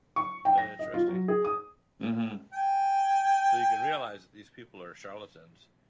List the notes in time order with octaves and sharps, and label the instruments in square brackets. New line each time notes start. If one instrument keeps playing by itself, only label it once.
[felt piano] C#6
G5
A#6
D#5
F4
F#3
G#4
D#6
[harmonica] G5 G#5